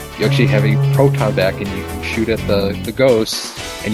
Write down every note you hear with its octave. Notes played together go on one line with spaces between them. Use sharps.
C#3
E2
F#1